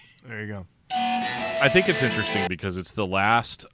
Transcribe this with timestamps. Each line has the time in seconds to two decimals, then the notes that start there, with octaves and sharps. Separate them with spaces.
0.92 A#3 F#5
1.22 F#4 B4
1.37 D2 E5
1.86 F3 A3
2.11 E4
2.29 A3 C4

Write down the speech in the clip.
There you go. I think it's interesting because it's the last.